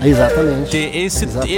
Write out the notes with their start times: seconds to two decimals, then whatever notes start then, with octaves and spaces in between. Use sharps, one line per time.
0.14 D5
0.30 A#4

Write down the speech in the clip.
Exatamente. Ter esse, Exatamente.